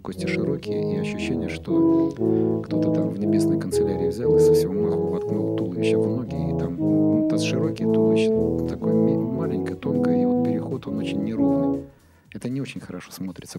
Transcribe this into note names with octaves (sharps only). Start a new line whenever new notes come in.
F#2 E3 F#3
G#2 D#3 G#3
E2 D#3
F#2 C#3 E3 E4
A2 E3 F#4
A2 E3 D#4
G#2 D#3 E4
E2 B2 G#4
E2 D#3 A4
F#2 E3 G#4
A2 E3
A2 E3 A4
E2 C#3 E3
G#2 D#3 D#4
E3
A2
A2 E3 A3
E2 B2
A2 E3 A3
F#2 E3
G#2 E3 B3
A2 E3
F#2 C#3 E3 C#4
E2 C#3 E3 C#4